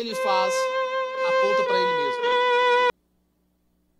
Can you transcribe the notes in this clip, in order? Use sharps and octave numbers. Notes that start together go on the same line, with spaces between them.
C5
C5
B4
B4